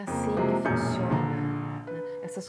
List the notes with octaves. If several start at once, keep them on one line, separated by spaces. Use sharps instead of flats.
F2 C#3 A#3
C3 F3 F#3 G#3 A#3
E1 F#2 A#2 G6 C#7
A#1 D3 A#5
B4